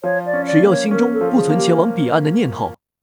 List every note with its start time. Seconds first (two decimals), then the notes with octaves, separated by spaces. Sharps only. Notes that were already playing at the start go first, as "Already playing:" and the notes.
0.04 F3 C#5
0.26 D5
0.33 C#4
0.47 D5
0.62 A#3
0.70 C#5
0.91 C#4 A#4
1.13 A4
1.21 F3
1.35 G#4
1.49 A#3
1.57 G4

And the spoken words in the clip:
只要心中不存前往彼岸的念头，